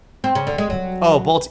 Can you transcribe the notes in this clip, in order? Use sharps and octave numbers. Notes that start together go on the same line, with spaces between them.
C4
C#3
D3
G#3
F#3